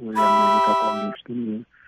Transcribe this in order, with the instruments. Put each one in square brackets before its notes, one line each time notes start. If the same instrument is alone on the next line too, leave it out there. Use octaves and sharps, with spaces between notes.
[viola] G4 E5 [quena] B5